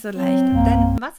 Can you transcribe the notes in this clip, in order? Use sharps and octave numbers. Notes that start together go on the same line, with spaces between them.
F#3 C4
A#1 F#2 A#3